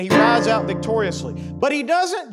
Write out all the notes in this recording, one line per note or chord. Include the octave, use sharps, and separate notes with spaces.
F2 D3 F3 C#4 D4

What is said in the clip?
he rides out victoriously. But he doesn't